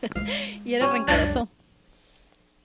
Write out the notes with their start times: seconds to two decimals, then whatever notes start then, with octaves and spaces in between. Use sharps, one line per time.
0.15 G#3 F5
0.81 G3 C#4
1.08 C#2 F#2 D4 D5